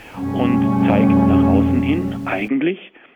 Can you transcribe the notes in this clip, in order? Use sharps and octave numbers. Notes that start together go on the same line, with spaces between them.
F#1 F2 B2 G3 A3 C#4